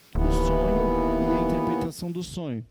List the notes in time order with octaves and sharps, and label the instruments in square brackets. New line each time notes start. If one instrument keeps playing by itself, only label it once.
[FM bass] D1 [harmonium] D#2 E3 B3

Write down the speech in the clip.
o sonho e a interpretação do sonho.